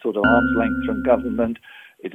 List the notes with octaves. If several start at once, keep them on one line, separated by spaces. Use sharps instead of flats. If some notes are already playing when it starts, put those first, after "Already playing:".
C#2 B3 C4 F6 F#6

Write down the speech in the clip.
sort of arm's length from government. It